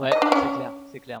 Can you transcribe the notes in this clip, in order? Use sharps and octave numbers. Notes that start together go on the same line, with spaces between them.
D#5
D4
C#4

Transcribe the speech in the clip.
Ouais, c'est clair, c'est clair.